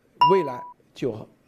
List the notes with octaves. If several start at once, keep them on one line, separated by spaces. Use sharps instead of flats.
B5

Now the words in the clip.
未来就